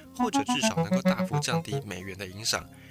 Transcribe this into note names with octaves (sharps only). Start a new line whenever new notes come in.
B3
C#4
B3
A3
E3
F#3
F#3
F#3
D3
E3
C#3